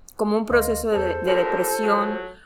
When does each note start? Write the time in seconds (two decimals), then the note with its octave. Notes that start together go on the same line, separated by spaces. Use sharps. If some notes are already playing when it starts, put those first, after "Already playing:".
0.50 D2 D#5 F5 C6
0.92 E2 G#4 A4 C5
1.26 D2 A#2 F4 G4 A4 A#4
1.82 F#3